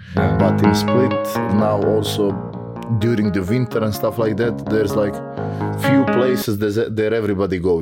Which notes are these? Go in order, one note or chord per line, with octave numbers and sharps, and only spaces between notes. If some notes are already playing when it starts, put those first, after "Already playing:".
G#1
G#2
G#2
C#5
C#5
A#2
G#1
G#1
G#1
A#1
A#1
A#2
G#3
G#3
G#3
C#3
F4
C#2
C#2
C#2
C#3
A#3
G#1
G#2
C#4
G#3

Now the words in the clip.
Yeah. But in Split now, also during the winter and stuff like that, there's like few places there everybody go.